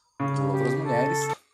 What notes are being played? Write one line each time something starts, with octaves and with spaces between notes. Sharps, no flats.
C#3
G#4
G4
A4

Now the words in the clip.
por outras mulheres